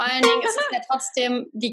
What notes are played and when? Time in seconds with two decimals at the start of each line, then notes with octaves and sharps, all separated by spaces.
0.23 A#4 C6 C#6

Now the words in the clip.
allen Dingen ist es ja trotzdem die